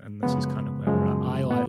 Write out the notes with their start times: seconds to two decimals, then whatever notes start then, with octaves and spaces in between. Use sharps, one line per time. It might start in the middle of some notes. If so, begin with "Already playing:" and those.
0.23 F#2 C#3 F3 G#3 B3
0.87 F#2 C#3 F3 G#3
1.50 A2 B3